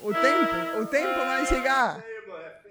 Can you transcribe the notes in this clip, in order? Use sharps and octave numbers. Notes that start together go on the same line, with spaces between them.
E4 A#4
C4 F4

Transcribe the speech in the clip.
o tempo, o tempo vai chegar.